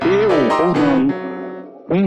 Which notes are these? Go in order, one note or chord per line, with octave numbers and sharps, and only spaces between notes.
C2
D#4 E4 G4 A4 B4 D5
D#5 G5 A#5 C6 D6 E6
B2 D#3 E3 B3
F#3